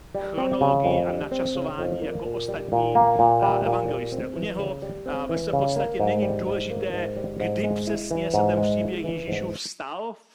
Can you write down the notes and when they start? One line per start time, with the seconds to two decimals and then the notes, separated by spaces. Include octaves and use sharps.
0.15 G3
0.38 C4
0.61 C#3
0.85 F2
1.08 G3
1.31 C4
1.55 C#3
1.78 F2
2.01 A#3
2.25 A#2
2.48 G3
2.72 A#2
2.95 A#3
3.19 A#2
3.42 G3
3.65 A#2
3.89 G3
4.12 C4
4.36 E3
4.59 C#3
4.82 G3
5.06 C4
5.29 E3
5.53 C#3
5.76 A#3
6.00 G#2
6.23 G3
6.47 G#2
6.70 A#3
6.93 G#2
7.17 G3
7.40 G#2
7.64 G#3
7.87 E4
8.11 E3
8.34 G#2
8.57 G#3
8.81 E4
9.04 E3
9.28 G#2